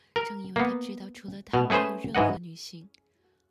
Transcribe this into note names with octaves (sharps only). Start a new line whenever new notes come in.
A#4
A#3 B3
B2
A3 C#4 G#4 B4 C5
G#2 E3 D#5 F#5